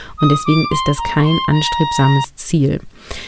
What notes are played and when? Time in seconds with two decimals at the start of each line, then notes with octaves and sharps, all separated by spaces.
0.18 D#6
0.45 D6
0.71 C6
0.98 A#5
1.18 C#6
1.24 C6
1.51 A#5